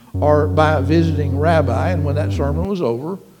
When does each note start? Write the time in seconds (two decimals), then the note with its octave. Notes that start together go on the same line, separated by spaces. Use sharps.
0.14 F#2
2.11 G2
2.36 E2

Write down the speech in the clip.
or by a visiting rabbi, and when that sermon was over,